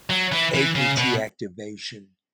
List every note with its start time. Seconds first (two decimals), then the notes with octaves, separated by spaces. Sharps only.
0.10 F#3
0.32 E3
0.54 E3
0.75 C#3
0.98 B2